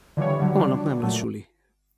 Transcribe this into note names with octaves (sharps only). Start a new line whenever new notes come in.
D3 E3 F3 G3 C#5
D3 F#3 G3
D4
A#2 F#3 A3